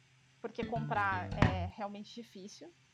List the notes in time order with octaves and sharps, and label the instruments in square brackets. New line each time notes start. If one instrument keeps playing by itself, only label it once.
[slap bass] A3
D3
G2
G2
D#1
F2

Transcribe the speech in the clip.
porque comprar é realmente difícil,